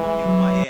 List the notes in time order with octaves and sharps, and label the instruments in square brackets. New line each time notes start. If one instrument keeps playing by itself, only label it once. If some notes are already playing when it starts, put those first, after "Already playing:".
Already playing: [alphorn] E3 [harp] G#3
[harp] F#3